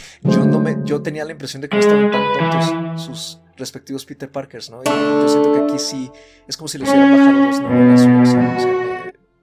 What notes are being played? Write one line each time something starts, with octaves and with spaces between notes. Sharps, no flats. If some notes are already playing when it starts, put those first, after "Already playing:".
D3 F#3 G#3 A3 G#4 C5
G#3
B4
E3
A3 D4 A4
C#4
B2
F#4